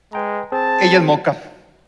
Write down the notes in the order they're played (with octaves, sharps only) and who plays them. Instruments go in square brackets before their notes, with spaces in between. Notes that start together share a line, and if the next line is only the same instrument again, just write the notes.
[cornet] G#3 [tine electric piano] B4 G5 A#5
[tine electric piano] C4 G#4 C5 [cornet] A5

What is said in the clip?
Ella es Moca,